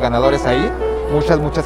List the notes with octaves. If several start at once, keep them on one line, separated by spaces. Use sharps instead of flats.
E4
F#4
A4
A4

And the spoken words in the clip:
ganadores ahí, muchas, muchas